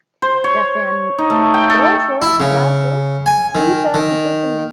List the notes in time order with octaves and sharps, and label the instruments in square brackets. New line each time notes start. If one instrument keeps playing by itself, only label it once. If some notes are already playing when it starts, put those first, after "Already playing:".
[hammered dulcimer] C5
C#5
D#4
A3
G5
A4
[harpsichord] E4
C#3
G#5
D#3
D#3